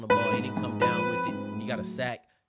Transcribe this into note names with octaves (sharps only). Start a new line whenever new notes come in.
G#2 B4
G#2
G#2
F3 B4
C4
G#2
A2
F#3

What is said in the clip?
the ball. He didn't come down with it. He got a sack.